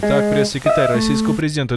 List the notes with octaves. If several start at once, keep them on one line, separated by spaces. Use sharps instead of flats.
G#3
D#5 E5
A3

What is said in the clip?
Так, пресс-секретарь российского президента